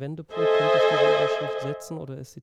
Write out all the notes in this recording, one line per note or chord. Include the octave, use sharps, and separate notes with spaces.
A4 C5 D#5 E5 G#5